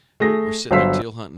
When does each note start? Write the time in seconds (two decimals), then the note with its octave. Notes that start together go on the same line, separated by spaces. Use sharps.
0.20 A3 G#4 A#6
0.71 G1 F#3 C5 F5 E6 B6